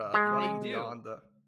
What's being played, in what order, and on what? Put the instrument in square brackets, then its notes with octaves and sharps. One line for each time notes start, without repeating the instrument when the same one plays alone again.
[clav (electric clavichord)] G#3